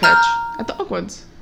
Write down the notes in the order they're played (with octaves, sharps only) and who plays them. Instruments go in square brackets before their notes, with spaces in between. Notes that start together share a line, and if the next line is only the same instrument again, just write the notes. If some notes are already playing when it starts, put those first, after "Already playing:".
[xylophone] A#5 F6 G6